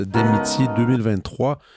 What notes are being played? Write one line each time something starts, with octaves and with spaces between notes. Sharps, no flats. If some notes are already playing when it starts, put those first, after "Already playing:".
C#2 A3 B3 D#4 F#4 A#4